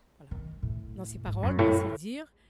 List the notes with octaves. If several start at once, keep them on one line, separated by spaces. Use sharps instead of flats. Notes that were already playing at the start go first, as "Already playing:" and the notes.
D#3
A2
G#2
F#2
A2